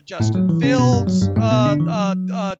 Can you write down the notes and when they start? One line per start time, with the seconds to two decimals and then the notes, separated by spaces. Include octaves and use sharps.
0.20 A2 A3
0.35 F#3
0.49 E3
0.63 C#3 C#4
0.79 B2 B3
0.93 G2 G3
1.07 F#3
1.22 G2 G3
1.36 A2 A3
1.51 B2 B3
1.66 D3 D4
1.80 E3
1.94 F#3